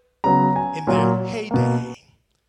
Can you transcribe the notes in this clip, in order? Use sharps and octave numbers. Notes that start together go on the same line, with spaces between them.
C#3 F#3 B3 A#5
G#5
A#2 F#3 A#3
B2 A#3